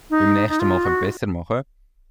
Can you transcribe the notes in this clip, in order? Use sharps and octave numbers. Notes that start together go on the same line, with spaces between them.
D#4
D#4
F4
F#4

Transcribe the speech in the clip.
beim nächsten Mal besser machen können,